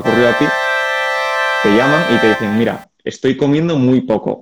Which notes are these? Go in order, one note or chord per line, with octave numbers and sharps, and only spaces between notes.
C5 D5 E5 G5 A5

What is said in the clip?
ocurrido a ti, te llaman y te dicen, mira, estoy comiendo muy poco.